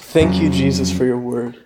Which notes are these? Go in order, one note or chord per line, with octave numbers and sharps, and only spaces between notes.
F2 C#3 F#3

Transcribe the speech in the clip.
Thank you, Jesus, for your word.